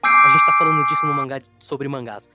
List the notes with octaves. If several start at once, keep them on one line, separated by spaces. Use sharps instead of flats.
G#5 D6 E6 G6 C7 D7